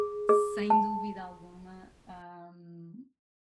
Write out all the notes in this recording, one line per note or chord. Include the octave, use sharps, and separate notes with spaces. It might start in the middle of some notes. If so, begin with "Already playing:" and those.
Already playing: G#4
G#4
A5